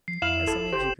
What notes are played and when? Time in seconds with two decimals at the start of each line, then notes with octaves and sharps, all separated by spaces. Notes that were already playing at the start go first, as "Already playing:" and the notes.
0.08 F3 C7
0.22 F2 E4 F5 E7 F#7
0.47 G1 A4
0.73 F#1 G4 C5